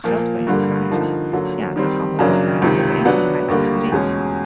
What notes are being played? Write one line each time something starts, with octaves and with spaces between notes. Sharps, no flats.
A#2 F3 A#3
G2 D3 G3 A#3
D3 F3 A#3 D#4
D3 F#3 A#3
D#3 G3 C4
F#2 C#3 F#3 A#3 D4
C#2 C3 D#3
F#3 B3 D4
D#2 D3 G3 A#3
E2 B2 G#3 C#4